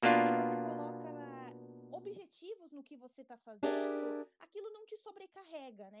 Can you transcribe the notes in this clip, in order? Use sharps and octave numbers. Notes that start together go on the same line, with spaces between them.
B2 A#3 B3 D4 F4
D4 G4 G#4 A#4 D5 E5